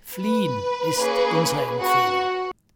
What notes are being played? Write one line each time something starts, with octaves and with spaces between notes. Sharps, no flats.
B4
A#3 C#4 G#4
F#4 F#5